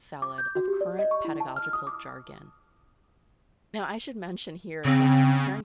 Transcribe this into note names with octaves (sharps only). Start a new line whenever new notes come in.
D6
G6
F#4
G4
D5
D#5
C#6
E4
A5
F6
D#6
D6
C#3 C4